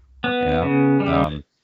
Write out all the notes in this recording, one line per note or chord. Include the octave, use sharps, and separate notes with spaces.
B3
C#3
G3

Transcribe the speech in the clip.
You know, um,